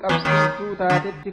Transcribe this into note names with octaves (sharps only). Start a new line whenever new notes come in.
E2 E3
D#2 D#3
D3